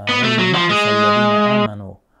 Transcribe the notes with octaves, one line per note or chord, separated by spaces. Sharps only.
B3
A3
F#3
F3
G#3